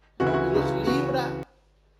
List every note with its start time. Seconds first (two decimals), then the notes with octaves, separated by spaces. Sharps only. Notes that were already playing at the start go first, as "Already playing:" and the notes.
0.20 D2 C#3 E3 F#4
0.27 E4
0.34 F#4
0.54 C#2 C#3 E3
0.87 C#3 E3 F#4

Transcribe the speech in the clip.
y los libra